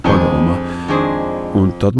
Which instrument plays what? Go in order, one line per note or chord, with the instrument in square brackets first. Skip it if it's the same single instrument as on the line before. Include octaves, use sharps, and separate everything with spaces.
[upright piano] F2 [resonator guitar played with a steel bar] D#3 G#3 D4 G#4 C5
[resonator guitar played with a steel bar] D#3 G#3 D4 G#4 C5